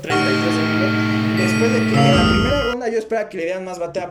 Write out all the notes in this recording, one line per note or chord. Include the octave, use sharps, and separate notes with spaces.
A2 D#4 G4 F#5 C#6 F6 A#6
B6 D#7
C#3 A#3 E6 C7 F7
A1 E2 G2 D#6 F6